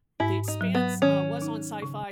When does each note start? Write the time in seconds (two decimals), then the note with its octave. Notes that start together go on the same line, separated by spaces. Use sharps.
0.20 G#2 E4
0.48 D#4
0.61 F#3
0.75 B3
1.02 D#3 C#4
1.42 D#4
1.82 C#3